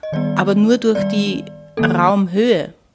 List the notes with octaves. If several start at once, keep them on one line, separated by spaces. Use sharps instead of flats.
D#5
D#3 G3 B3 D5
D#3 G3 B3 D5
D#3 F#3 A#3 D4 A4